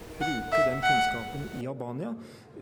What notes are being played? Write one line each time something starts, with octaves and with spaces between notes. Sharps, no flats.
F#5
E5
F#5